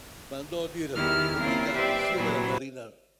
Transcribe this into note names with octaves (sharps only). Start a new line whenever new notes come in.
E2 D#3 E4 G4 F6
A#3 C4 C#4 E4 F4 A#4
G4 B4 C5 D5 E5 G5
A#2 E3 F#3 B3